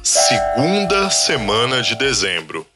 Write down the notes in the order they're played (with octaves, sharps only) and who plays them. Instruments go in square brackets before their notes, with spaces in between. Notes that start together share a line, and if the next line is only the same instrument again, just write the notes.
[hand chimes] D5 E5 F#5 G5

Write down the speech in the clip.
segunda semana de dezembro.